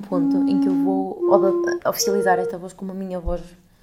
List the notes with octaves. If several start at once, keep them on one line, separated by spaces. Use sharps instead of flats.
C#4
F4
A#4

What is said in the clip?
ponto em que eu vou oficializar esta voz como a minha voz,